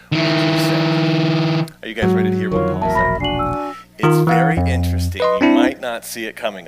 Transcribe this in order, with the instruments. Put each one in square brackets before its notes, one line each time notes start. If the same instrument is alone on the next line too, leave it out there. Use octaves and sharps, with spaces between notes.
[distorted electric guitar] D#3 E4
[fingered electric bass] G#2 G#3 [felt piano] F#3
[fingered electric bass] F2 D3 D#3 [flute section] F4 C#5 C#6 [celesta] A#4
[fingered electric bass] A1 E2 [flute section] A#4 E5 [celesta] A5
[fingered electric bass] E1 A#1 [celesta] B5 A#6
[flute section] D4 F#4 G#5 [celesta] C7 F#7
[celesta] E6
[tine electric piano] D#3 F4 A#4
E3 F5 F#5
F2
B4 D#5 C6
C4 D4 E4